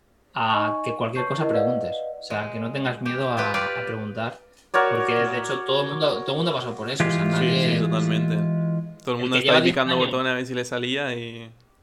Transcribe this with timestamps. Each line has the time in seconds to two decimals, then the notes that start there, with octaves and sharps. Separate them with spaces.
0.50 D#4 D#5 G#5 C#6
1.15 B4 C#5 A5 C#6 G6 C7
1.38 E4 A#4 D#5
1.53 B4 D5 D#5 F5 F#5
2.30 G#3
3.06 G4
3.37 F4 G4 B4
3.54 G4 B4 D5 F5
4.74 F#4 A#4 C#5 D5
7.00 E3 G#3 F4 G4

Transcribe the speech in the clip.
a que cualquier cosa preguntes. O sea, que no tengas miedo a, preguntar. Porque de hecho todo el mundo, todo mundo ha pasado por eso. O sea, nadie. Sí, sí, totalmente. Todo el mundo está picando botones a ver si le salía y.